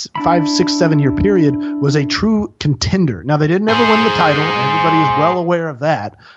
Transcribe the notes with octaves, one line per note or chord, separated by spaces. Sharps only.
D4 E4 B5
G#4 C5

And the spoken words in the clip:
five six seven year period was a true contender. Now they didn't ever win the title. Everybody is well aware of that